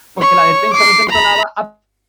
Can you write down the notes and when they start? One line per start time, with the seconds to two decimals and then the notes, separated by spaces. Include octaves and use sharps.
0.18 C#5 C#6
0.74 D6 C7
1.10 A#5 B5